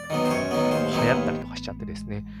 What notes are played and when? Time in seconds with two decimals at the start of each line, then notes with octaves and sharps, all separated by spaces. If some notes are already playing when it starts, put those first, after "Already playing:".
Already playing: D5
0.10 D#3 F#3 B3
0.25 C5
0.31 F#2 C#5
0.51 D#3 F#3 B3
0.71 D#2 C5
0.92 D#3 F#3 B3 E4
1.12 D#2